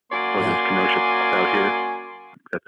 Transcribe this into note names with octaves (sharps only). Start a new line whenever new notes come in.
F#3 A#3 C#4 D5 G#5 C6